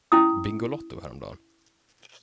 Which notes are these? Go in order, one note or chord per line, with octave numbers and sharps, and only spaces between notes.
C#4 E4 D#6